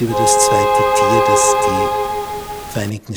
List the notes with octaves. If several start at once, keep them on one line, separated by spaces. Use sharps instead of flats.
G#4 C5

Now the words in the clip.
über das zweite Tier, das die Vereinigten